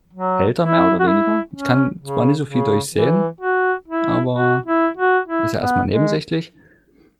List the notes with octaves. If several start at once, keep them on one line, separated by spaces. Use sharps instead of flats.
F#3
E4
F#4
E4
C#4
C#3
C#3
E3
F#4
E4
F#4
E4
F#4
E4
B3
G#3